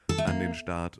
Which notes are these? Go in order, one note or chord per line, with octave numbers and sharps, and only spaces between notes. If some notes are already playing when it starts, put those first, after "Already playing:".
A4
A3
A#3